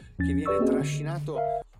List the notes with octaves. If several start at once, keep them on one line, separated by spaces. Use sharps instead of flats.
E2 F3 C#4 A6
G4 B4 D5 C#6 E6
A#3 C4 C#4 F#4 G#4 D#5
D3
A#4 E5 F5